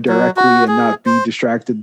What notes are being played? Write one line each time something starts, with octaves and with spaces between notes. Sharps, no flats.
F#3
F#4
G#4
C5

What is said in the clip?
directly and not be distracted